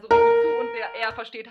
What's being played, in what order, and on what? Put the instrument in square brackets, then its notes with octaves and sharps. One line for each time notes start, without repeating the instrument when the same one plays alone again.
[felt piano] A#4